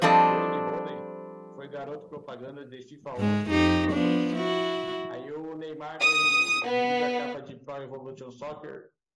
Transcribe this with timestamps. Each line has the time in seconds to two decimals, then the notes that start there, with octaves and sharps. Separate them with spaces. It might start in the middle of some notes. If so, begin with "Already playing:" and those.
0.02 F3 G3 C4 D4 A4 D#5
3.17 G#2 G#3
3.50 F2 D#4 G4
3.92 F3 B3 D4
4.36 E4 F#4
6.02 D#6
6.67 B3